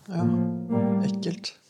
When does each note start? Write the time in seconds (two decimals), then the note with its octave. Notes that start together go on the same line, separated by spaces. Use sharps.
0.17 A2 F3 A#3
0.70 A2 G3 A#3